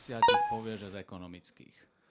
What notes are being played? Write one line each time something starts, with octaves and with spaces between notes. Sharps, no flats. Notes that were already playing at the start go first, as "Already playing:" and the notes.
A#5
B4
G#5